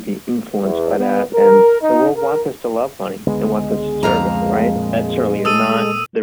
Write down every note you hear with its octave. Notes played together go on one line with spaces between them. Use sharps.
E2
B3
A#4
D#4
A#4
C#2 D3 G#3 B3
F2 F5 A#5
A#2
A4 D#6 E6 D#7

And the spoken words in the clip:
be influenced by that. And the world wants us to love money and wants us to serve it, right? That certainly is not the